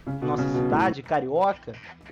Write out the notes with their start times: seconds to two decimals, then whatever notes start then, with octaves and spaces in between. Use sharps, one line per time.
0.07 C#3
0.22 B2
0.38 C#3
0.54 B2
0.71 A2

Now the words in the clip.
nossa cidade, carioca.